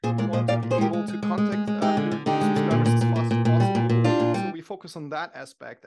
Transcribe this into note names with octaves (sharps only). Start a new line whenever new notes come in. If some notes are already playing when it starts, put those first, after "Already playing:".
A#2 G#4 C5
G#3 A#4 D5
A#2 C5 D#5
A#2 D5 F5
A#2
G#4 C5
G#3 G4 A#4
G#3
G#3
G#3
G#3
G#3
G#3
G#3 D#4 G4
D3
D3
D3 D#4 G4
G#3
D3
A#2
A#2
A#2
A#2
A#2
A#2
G3
A#2
A#2
G3 D4 F4
A#2
G3